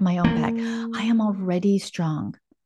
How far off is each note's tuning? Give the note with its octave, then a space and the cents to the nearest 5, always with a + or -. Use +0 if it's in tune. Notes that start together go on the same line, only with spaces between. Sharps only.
A#3 -25